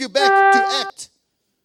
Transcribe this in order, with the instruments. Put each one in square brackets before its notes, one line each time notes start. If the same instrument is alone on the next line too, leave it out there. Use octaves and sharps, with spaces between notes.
[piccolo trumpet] G4